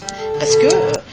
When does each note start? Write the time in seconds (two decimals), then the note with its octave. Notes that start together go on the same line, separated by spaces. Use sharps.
0.02 G3
0.18 A4
0.34 D3
0.49 B2
0.68 F#3
0.82 A#2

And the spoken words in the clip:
Parce que euh,